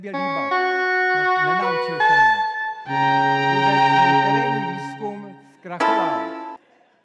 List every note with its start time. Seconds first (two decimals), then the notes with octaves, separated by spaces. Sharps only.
0.14 C#4
0.51 F#4
1.62 B4
2.00 A5
2.88 C#3 G5 A#5
5.80 C#4 E4 F4 A4